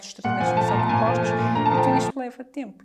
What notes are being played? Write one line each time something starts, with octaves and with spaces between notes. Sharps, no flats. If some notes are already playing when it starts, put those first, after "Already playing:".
A#2 F#5
F3 G#5
A3 A5
A#5
A#2
A5
A#2 G#5
F3
A3
A#2
D3 A#5
A5
F3
G5
A3